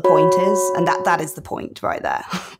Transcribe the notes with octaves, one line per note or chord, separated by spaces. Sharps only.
F#4 C#5 B5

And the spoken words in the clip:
point is. And that that is the point right there.